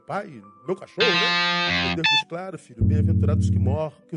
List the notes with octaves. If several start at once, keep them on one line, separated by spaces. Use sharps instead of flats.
F3
F3
F2
A5
F#2 A2